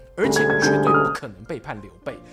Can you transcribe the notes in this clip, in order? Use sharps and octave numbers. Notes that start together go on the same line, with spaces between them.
D2 D3 G3 D4 G#4
G#6
G#6
D2 D3 G3 D4 G#4 G6
D#6
F6